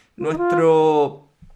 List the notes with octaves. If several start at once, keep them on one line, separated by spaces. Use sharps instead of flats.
F4
A#4
D#4
F4